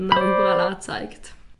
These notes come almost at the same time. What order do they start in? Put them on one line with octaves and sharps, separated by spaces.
B5 C5 D5